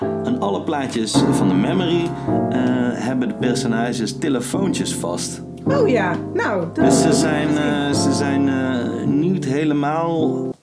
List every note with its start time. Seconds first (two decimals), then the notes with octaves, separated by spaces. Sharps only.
0.01 G2 E3 A3 D4 G4
1.14 C#2 C3 F3 A#3 D4
2.27 B1 A2 F#3 A#3 D#4
3.40 C#2 B2 G3 A#3
4.53 E2 C3 F3 A#3 D4
5.66 G#1 G#2 D#3 G3 A#3
6.79 F2 C#3 E3 G3 A#3
7.92 G#2 F3 A3 C#4
9.05 D2 D3 F#3
10.18 C3 E3 G3 C4 F4